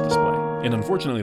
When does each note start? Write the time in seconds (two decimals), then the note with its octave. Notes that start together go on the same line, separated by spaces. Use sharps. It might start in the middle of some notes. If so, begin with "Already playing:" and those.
Already playing: D#3 A#3 C#5
0.11 A#4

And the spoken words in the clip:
display. And unfortunately,